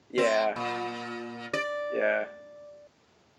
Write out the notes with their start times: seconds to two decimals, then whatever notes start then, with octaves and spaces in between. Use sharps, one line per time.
0.18 C4
0.56 A#2
1.53 D5